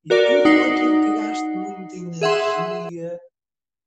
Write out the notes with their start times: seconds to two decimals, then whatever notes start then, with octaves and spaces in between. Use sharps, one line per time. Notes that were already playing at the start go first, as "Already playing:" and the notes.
0.10 F#4 A#4 D5
0.45 D#4 F#5 C7
2.21 G#4 E5 F#5 C6